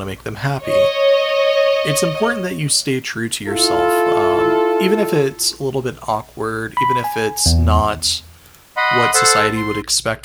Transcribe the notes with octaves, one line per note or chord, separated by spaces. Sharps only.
C#5 D#5
E4 F4 A4
B5
G#5
E2
D#5 F#5 B5 C6
A4 C5 F#5 A5
C6